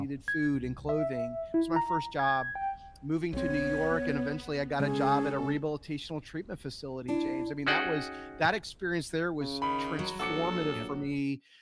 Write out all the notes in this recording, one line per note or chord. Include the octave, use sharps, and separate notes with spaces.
G#6
C2
E5
E4
A#5
G#6
G5
B1 B3 C4 C#5
C#3 G#3 C#4 G#4 A4
D4 E4
C#4 D#4 F#4 G#4 F#5 G5
C#3
D#3 B5
F#3
A#1 A4 F#5 D6 C#7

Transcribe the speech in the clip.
needed food and clothing. It was my first job moving to New York and eventually I got a job at a rehabilitational treatment facility, James. I mean, that was that experience there was transformative yep. for me